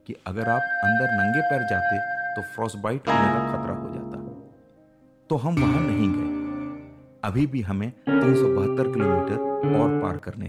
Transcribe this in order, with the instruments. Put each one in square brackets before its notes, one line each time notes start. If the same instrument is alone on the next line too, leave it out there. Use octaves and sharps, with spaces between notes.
[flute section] F5 G6
[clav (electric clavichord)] C#2 A#3 E4 D#5 G#5 A#5
[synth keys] D#2 C3 D4 D6 C#7 D7
[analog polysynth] D3 [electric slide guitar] C#4 A#4
[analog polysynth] C3 [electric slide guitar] G4
[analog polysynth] C#4 G#4
[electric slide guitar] D3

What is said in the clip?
कि अगर आप अंदर नंगे पैर जाते तो फ्रॉस्टबाइट होने का खतरा हो जाता। तो हम वहाँ नहीं गए। अभी भी हमें तीन सौ बहत्तर किलोमीटर और पार करने